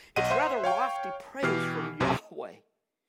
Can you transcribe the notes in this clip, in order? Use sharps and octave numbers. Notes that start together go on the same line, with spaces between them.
B1 D#5 F#5 D#7
C5 E5 F#5 C6
C#5 F5 G5 C#6
B2 E3 G4 F6 C7
B1 F#2 C3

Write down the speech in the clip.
It's rather lofty praise from Yahweh